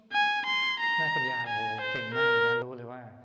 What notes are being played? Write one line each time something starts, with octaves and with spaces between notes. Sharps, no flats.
G#5
C6
A#5
G#5
C5
A#4